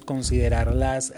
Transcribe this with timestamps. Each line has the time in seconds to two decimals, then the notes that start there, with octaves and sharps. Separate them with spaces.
0.24 G#1 C#2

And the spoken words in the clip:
considerarlas